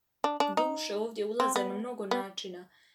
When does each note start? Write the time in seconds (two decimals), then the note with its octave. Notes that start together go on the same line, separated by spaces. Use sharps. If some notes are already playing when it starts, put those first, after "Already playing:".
0.24 D4
0.40 D4
0.57 D#4
1.40 C4
1.56 B3
2.11 B3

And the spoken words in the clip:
Duše ovdje ulaze na mnogo načina